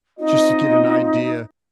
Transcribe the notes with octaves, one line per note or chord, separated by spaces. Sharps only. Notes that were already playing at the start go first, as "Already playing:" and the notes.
C4 D#4 F4 D#5